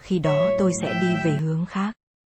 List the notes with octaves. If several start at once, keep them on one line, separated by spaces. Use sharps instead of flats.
A2 F#3 C#5 E5
E5 G5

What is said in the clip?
khi đó tôi sẽ đi về hướng khác.